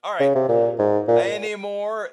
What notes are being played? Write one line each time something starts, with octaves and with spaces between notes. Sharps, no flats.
C#3
C3
A#2
G#2
A#2